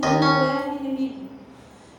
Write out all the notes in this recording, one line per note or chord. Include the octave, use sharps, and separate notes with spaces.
D#2 D#5
C#4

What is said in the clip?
mundo é um inimigo.